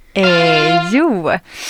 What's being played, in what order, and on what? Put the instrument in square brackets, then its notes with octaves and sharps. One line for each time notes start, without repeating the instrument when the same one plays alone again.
[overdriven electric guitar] F4 F5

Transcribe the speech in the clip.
Eh, jo,